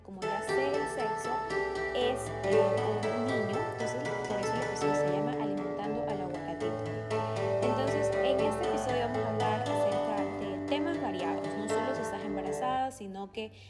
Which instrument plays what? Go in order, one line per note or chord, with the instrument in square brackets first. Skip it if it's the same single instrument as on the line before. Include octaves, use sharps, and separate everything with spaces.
[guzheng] E3 A4
E2 G4
E3 A4
E2 A4
E3 A4
E2 G4
E3 G4
A2
E3
G3
A2 A3
E3 B3
A2 E4
B2 G4
E2 A4
B2 B4
E2 B4
B4
B2
A4
E2
B4
D3 A4
E2
D3
E2
D3
E2
E3
A2
E3
A2 A3
E3 G3
A2 A3
E3 G3
A2 G3
E3 A3
A2 B3
E3
A2
E3 B3
G2 D4
E3 B3
G2
E3
G2
E3
G2
E3
G2 A3
E3
G2
D3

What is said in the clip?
Como ya sé el sexo, es eh, un niño, entonces por eso el episodio se llama Alimentando al aguacatito. Entonces, en este episodio vamos a hablar acerca de temas variados, no solo si estás embarazada, sino que